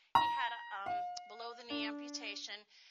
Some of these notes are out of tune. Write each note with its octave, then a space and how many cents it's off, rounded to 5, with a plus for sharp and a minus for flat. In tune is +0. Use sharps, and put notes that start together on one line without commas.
A#5 +20
F5 +35
D4 -20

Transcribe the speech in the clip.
He had a um, below the knee amputation,